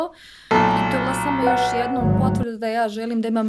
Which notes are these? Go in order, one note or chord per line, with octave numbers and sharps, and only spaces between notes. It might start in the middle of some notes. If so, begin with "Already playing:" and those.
B1 A#2 A4
B4 F#5
G#1 D2 F#3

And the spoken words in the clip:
Mm -hmm I to je bila samo još jednom potvrda da ja želim da imam